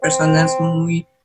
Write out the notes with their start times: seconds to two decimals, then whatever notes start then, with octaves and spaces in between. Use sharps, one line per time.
0.02 C4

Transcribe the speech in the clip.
personas muy,